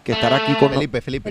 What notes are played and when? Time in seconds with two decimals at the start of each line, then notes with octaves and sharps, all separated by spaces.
0.12 A3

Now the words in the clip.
Que estará aquí con Felipe, Felipe.